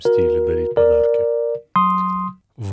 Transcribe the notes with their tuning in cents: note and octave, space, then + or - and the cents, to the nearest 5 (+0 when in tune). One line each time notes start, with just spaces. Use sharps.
F#4 -25 A#4 +15
A#4 +0 D5 +0
F#3 +0 C6 +0 D#6 +0